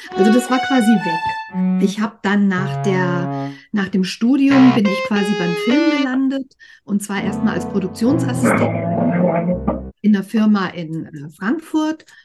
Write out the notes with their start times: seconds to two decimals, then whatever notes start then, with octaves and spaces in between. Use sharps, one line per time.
0.12 F#4
0.50 F#5
0.97 A5
1.50 F#3
2.58 C#3
4.51 C2
4.85 C5
5.16 G#4
5.71 D4
7.16 F#2 D3 A3 B3
8.03 F2 B2 E3 C4 C#4
8.49 A2
8.95 D#3 A3
9.49 C2